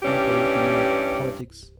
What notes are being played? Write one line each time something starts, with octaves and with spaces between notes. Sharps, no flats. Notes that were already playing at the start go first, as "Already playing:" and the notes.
G2 E3 G3 C#4 G4